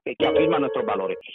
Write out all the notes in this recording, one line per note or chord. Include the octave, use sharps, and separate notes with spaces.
D#4 A#4 C#5 C#7 F#7
A4 A#4 C5 C#5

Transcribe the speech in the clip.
que, que afirman nuestros valores